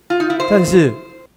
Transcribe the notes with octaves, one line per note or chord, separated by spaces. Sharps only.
F4
D#4
E4
C5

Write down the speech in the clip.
但是